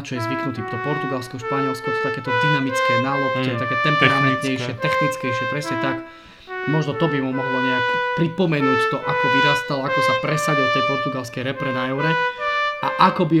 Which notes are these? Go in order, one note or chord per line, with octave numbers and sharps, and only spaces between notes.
E4
F#4
A4
A4
B4
C5
C5
D5
C5
C5
E4
F#4
A4
B4
A4
B4
C5
D5
C5
B4
D5
C5